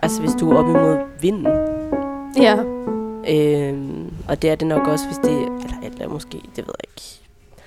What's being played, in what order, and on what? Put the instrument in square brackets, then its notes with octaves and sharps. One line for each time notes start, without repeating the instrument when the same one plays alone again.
[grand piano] A3 A4
B3 B4
B3 B4
C#4 C#5
D#4 D#5
C#4 C#5
B3 B4
A3 A4
C#4 C#5
B3 B4